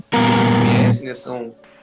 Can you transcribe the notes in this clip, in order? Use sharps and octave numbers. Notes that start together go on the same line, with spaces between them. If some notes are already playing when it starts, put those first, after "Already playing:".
A#2 G3 B3 A#4